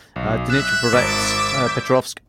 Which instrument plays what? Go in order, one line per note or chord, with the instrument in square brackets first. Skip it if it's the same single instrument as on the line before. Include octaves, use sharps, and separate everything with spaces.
[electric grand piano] B1
[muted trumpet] E5 [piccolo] F#6 [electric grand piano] E7
[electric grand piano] G#1 [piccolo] D6
[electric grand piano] G6